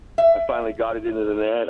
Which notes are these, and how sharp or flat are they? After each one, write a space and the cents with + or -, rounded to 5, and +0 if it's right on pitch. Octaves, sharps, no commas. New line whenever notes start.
E5 +25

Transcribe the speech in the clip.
I finally got it into the net.